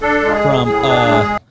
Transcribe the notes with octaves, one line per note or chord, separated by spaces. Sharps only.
D4 A4
G#3
F4
G#4
A2
A2 G#4
D4
G#3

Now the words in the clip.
from uh